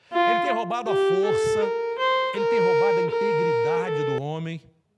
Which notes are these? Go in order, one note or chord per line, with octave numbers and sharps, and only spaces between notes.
F4
G4
A4
A#4
C5
A#4
A#4
A4